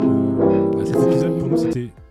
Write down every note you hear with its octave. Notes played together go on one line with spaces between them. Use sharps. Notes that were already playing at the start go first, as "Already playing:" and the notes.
Already playing: C3 F3 G#3 E4
E3 G3 A#3 C#4 E4
F3 C4 E4 G#4
E3 A#3 E4